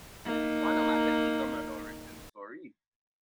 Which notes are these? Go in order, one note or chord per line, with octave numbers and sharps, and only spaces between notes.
A#3 D#4